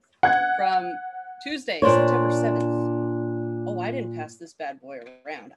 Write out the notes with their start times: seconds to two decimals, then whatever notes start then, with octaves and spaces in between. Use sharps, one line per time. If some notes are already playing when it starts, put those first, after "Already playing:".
0.23 F#5 G#6
1.82 A#2 D4 C5 C#5